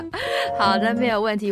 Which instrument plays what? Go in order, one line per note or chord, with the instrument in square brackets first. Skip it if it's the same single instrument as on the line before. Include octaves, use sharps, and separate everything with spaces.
[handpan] A#4 C#5 [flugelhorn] F5
[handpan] G#3 A3